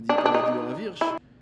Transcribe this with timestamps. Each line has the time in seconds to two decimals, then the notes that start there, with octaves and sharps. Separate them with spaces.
0.09 D4
0.18 D#4
0.26 D4
0.34 D#4
1.01 E4